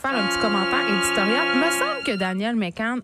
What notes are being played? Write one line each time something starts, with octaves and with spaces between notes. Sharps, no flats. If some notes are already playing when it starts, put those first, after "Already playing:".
F3 C#4 F6